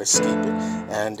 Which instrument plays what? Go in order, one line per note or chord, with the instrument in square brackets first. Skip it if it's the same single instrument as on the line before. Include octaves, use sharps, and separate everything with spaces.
[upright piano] F2 [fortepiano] D3 B4 F#6 [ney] A3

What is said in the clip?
escape it. And